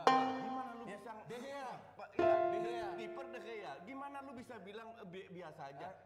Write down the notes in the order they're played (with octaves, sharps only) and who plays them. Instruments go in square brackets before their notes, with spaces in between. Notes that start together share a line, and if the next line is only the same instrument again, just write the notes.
[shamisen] C4
[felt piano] F4 E5